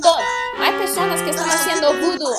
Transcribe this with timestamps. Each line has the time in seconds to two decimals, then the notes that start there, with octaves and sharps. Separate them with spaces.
0.18 B4 A#5
0.55 C#4 G4
0.96 F3 G4
1.43 E4 G#5
1.85 C#4 F#4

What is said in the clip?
don. Hay personas que están haciendo voodoo